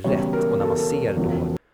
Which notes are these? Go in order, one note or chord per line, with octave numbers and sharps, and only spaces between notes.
E1 E2 C#3 G3 C#5
A#4
A4
A#4
A4
E1 E2 C#3 F3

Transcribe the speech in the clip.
rätt. Och när man ser då